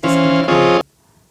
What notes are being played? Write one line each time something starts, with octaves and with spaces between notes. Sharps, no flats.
E3 C#4 C5 F5
F3 C4 F4 G#4 C#5 D#5